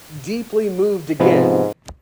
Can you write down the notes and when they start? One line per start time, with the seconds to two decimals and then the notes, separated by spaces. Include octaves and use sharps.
1.20 G#2 C3 F3 B3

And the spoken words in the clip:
deeply moved again,